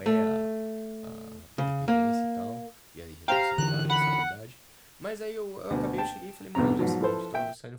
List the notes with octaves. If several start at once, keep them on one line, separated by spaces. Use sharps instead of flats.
A3
C#3
A#3
G4 C5 F5 G5 A#5
D3 E3 F#6
F#5 B5
D2 B2
G5 A5
B1 E2 G2 C3 A#5
G#2 B2 F3 F#3
F3 E4 A4 B4 C5
E5 G5